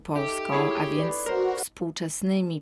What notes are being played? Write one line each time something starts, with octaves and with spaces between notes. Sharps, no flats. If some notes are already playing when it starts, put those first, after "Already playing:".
D#4 G4 A4 E5
E4 G#4 C#5
B4 D5
F#4 A#4 C5